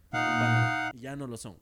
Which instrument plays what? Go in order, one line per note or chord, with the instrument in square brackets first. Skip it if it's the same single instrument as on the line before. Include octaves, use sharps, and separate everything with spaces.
[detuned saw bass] A#2 [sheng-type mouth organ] D#4 F5 F#5